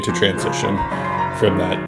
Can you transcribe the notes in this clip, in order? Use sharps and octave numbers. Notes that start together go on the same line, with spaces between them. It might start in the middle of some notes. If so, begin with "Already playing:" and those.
Already playing: C6
F2
C#3 F3 G#3
G#1 B5
A#5
F#2 C#3 B5
C6
B5
F#1 A#5
F#2 D#3 G#3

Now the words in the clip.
to transition from that